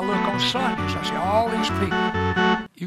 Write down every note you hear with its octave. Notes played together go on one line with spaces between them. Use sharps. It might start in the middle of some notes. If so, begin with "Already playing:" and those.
Already playing: B3
F#3 A3
B2
F#3 A3
F#2 D4
F#3 A3
F#2
F#3 A3
D4
F#2 E4
F#3 A3 F#4
F#2 A4
F#3 A3 F#4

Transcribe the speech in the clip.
look on Sundays, I see all these people. You,